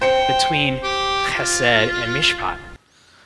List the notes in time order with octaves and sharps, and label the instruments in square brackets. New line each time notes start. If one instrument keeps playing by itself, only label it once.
[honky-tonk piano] C5 C#7 [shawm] G5
[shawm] G4
F4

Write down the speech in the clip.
between chesed and mishpat.